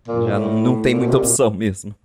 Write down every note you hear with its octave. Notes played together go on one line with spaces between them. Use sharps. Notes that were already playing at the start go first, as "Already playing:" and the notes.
A#2
A2
A#2
B2
C3
A#2